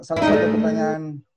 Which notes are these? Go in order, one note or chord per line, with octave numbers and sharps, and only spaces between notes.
E4
D#4
G#3
A3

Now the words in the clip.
salah satu pertanyaan